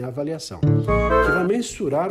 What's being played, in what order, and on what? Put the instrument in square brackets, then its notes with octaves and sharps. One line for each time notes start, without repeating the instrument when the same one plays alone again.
[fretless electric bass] A2 D3
[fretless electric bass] A#1 [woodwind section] G#3 G#4 C#6
[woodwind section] E4 A4 C5
B2 G#4 F6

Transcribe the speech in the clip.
a avaliação, que vai mensurar